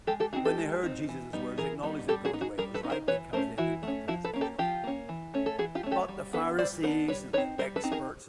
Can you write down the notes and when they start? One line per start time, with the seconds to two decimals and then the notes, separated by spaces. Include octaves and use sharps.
0.07 G#3 G4 A4
0.20 G4 A4
0.33 D#4 F#4 G#4
0.36 C4
0.45 G4 A4
0.58 G#3
0.83 C4 D#4
1.09 E3
1.33 G3 B3 D#4
1.58 E3 G#4 A#4
1.83 G3 B3 D#4
2.08 G3 G4 A4
2.25 F#4 G#4
2.33 B3 D#4
2.41 F#4 G#4
2.58 G3 G#4 A#4
2.74 A4 B4
2.83 B3 D#4
2.91 A#4 C5
3.08 E3 B4 C#5
3.33 A3 A#4 C5
3.37 C#4
3.58 E3 E4 F#4
3.83 A3 C#4
4.08 F3 E4 F#4
4.24 A4 B4
4.33 A#3 C#4
4.41 G4 A4
4.58 F3 F4 G4
4.84 A#3 C#4
5.09 E3
5.34 A3 C#4
5.46 A4
5.58 E3 F#4 G#4
5.75 F4 G4
5.83 A3 C#4
5.91 G4 A4
6.08 G3
6.33 B3 D4 A4 B4
6.59 G3 C5 D5
6.83 B3 A#4 C5
6.87 D4
7.08 G3 B4 C#5
7.33 D#4 B4 C#5
7.38 C4
7.58 G3 A#4 C5
7.76 A4 B4
7.84 C4 D#4
7.92 G#4 A#4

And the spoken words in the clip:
when they heard Jesus' words, acknowledged that God's way was right because they had been baptized by John. But the Pharisees and the experts